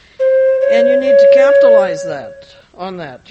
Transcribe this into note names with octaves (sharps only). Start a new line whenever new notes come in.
C5
C#5
C#5